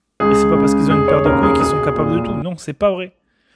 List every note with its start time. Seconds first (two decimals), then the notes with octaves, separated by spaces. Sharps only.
0.20 C#2 G#4
0.55 C#3
0.90 F1 G#4
1.08 C#5
1.25 D#2 C#3 A#4
1.43 G#4
1.60 B1 G#4
1.95 A#2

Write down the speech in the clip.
Et c'est pas parce qu'ils ont une paire de couilles qu'ils sont capables de tout. Non, c'est pas vrai.